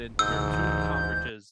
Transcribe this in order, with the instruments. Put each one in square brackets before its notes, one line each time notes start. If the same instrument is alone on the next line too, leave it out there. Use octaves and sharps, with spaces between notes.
[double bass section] D2 C3 E3 [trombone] G#2 [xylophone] E6 [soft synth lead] G6